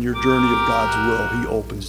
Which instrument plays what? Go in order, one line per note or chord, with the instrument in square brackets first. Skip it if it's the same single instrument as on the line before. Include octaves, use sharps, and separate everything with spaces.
[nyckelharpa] G4 A#4 [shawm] D6
[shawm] F#4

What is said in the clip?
your journey of God's will, He opens